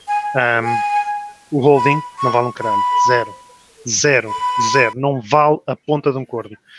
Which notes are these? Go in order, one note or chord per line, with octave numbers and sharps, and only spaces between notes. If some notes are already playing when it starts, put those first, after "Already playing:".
G#5
G#5
B5
C#6
B5
B5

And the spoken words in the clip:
um, o holding não vale um caralho, zero. Zero, zero, não vale a ponta de um corno.